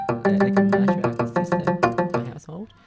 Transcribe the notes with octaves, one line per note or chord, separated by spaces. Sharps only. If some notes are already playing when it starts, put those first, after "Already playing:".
Already playing: G5
A#2
G3
G3
G3
G3
F3
A#2
A#2
F3
F3
F3
A#2 F4 F5
F3
A#2